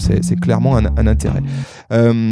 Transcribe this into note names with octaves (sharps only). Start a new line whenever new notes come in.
F3
C#2
C#3 A#3